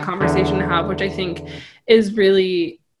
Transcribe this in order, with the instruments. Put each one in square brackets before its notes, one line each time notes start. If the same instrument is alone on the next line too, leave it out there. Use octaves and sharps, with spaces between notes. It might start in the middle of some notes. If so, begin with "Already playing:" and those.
[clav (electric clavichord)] E2 D3